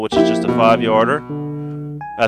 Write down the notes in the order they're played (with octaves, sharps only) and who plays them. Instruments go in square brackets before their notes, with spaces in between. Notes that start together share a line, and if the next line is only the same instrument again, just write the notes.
[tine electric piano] F3 A#3 [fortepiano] E4 G4
[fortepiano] B2
[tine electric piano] D3
G#5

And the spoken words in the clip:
which is just a five yarder. I